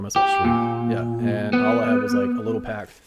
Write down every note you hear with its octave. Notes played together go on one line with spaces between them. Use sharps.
G4
A#2
B3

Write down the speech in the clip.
myself. Sweet. Yeah, and all I had was like a little pack